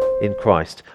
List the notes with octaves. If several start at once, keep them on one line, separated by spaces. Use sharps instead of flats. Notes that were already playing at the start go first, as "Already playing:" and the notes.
Already playing: C5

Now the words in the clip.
in Christ.